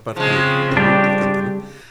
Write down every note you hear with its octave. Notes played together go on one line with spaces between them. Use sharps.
C#3 F3 G#3 C4
G3 D4 G4